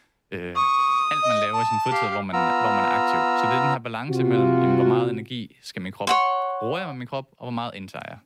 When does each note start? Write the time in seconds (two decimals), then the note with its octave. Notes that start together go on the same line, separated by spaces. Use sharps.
0.56 C#6 D#6
1.23 D#5
1.53 A5
1.91 G4 F5
2.33 B3 F4 A#5 E6
4.10 C3 F4 F#4
6.07 C#5 F#5 C6